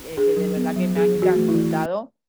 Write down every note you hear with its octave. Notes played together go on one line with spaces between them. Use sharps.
D4 G#4
F#3
B3
F#3
D4 G#4
E3
F#4
A3
E4
E3